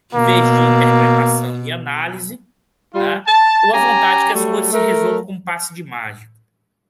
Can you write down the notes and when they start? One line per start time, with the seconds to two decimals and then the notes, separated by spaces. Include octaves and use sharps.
0.15 B2 A#3
2.94 G3 F4
3.27 A5
3.74 C#4 G4 G#5 A#5
4.35 F#3 G3 A3
4.73 A3 A#4